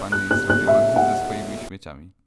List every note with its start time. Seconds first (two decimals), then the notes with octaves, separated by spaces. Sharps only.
0.12 F#6
0.31 F#6
0.50 F#6
0.67 E5
0.96 F#5